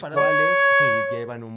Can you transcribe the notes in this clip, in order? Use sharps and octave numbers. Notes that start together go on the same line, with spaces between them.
C#5